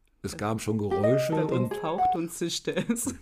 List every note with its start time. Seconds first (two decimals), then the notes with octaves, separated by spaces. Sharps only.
0.91 G4
1.03 D#5
1.32 A4
1.52 C5
1.71 G#4
1.85 C#5
1.98 F#5